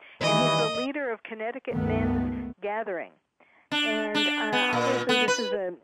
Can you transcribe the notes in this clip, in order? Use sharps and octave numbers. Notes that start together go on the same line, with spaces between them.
D#3 E3 G3 D#5
C#2 G2 D#3 A3 B3
D4
D4
B3
A#2
B3
B4